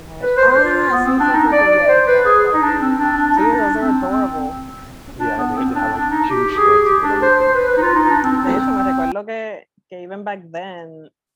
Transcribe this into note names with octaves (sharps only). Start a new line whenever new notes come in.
B4
C5
C5
F4
B3
C4
D4
D#4
D5
D5
C5
B4
G#4
D#4
D4
C4
D4
D4
D4
D#4
D4
C4
C4
D4
B3
C4
D4
D4
D#4
G4
G4
G#4
G4
D4
C5
C5
B4
B4
D#4
F4
D#4
D4
C4
C4